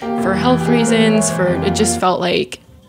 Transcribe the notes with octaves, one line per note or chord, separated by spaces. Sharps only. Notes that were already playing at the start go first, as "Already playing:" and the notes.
A#3 G4
F1
E3
E3
G4
A#3 G#4
A#4
E3
C5
G#3 C#5
E5
G#3 C#5
E3 C5
F2 G4
A#3 F4
A#3 F4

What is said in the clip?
for health reasons, for it just felt like